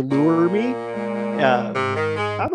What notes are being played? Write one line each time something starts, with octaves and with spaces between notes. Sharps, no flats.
A#2 A#3
G#3
G#2 C3
D#3
G#3